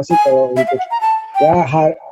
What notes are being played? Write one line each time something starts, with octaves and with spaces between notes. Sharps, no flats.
G#5
E5
F5
F#5
A#5
A5
G5